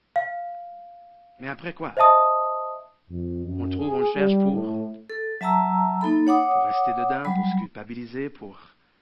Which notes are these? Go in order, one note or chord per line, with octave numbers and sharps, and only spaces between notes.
F5
C5 D#5 E5 A5 D#6
F2
F#2
G#4
G3
A2
A4
F#3 E5 A5 A#5 E6
A#3 D#4 A4 B5
C#5 F#5 D6 D#6
F#3 G3 B5